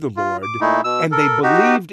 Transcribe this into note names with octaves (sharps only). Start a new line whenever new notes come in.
F4
D6
A#2 A3 D#4 E4
B2 E6
A4 A#4
D#4 F#4 G4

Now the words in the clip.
the Lord and they believed